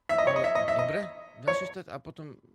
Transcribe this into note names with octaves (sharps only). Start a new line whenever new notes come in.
E5
D#5
C#5
D#5
E5
D#5
E5
D#5
C#5